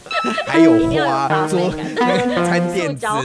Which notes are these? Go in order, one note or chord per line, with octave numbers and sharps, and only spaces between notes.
E6
E4
D#3
B3
F3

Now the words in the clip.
还有花桌那个餐 垫子。